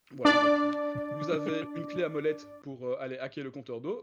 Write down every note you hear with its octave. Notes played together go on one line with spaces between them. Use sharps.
D4 D5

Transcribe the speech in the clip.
Voilà, une ventouse. Vous avez une clé à molette pour euh, aller hacker le compteur d'eau.